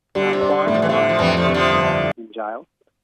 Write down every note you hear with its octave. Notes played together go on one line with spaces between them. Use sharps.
D3 G3
C3
D4
D3
A2 G3
F3
E3
A2 D3 F3
F3
F2 E3 G3
F3 A3
C3 E3
D3 F3
G1